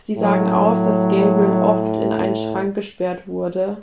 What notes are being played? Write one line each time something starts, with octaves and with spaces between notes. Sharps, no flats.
A2 F#3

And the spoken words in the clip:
Sie sagen aus, dass Gabriel oft in einen Schrank gesperrt wurde.